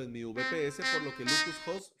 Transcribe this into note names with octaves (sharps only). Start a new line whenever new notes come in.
C4
C4
D#4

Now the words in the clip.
en mi VPS, por lo que Locushost